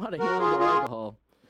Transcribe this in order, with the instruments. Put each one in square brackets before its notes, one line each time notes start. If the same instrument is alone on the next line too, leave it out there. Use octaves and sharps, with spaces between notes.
[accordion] F#4 A#4
F4 G#4
F4 G#4